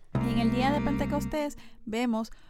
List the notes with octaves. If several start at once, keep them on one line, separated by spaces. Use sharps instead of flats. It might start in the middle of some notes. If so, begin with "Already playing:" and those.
C2 A3 A#3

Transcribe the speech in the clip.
Y en el día de Pentecostés vemos